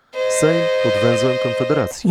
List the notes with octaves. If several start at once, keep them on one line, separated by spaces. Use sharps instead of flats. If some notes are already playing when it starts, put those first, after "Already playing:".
C5 D#5